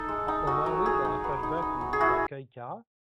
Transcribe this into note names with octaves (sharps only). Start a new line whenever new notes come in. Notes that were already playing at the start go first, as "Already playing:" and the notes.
Already playing: D#4 A4
G#3
D#4
D#4 F#4
F#3
F#3 G#4
D#4
B3
D#4
D#4
F#3
G#4
E4 F#4